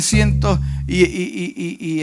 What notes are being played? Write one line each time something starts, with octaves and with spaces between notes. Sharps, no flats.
C#2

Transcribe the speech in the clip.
siento y,